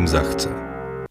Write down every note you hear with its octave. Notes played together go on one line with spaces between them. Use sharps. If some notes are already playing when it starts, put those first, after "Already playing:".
Already playing: C2 C3 F3 A3
C#4